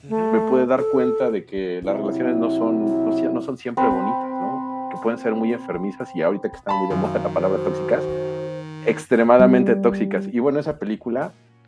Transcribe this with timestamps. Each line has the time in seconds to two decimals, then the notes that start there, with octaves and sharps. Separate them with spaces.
0.09 A3
0.77 A4
1.86 C3 F#3 E4
3.77 C4 B4
6.69 F5 A5 B5
6.90 F#2 D#3
7.38 F#4 C5
9.40 G3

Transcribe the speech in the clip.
me pude dar cuenta de que las relaciones no son, no, son siempre bonitas, ¿no? Que pueden ser muy enfermizas y ahorita que está muy de moda la palabra tóxicas, extremadamente tóxicas. Y bueno, esa película